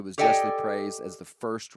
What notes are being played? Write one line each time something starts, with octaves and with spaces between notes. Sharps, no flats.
G4 A4 D5 D#5 G5 G#5